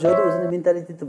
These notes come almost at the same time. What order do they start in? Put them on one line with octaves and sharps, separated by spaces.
E5 C#5 C5